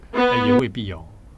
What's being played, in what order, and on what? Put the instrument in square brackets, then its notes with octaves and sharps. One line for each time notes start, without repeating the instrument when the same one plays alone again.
[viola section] B3